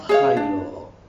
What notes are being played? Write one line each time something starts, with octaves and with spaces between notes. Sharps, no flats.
G#4 C#5 F5
D4